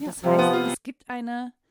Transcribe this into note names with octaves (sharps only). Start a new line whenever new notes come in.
C3 F3
B3
F4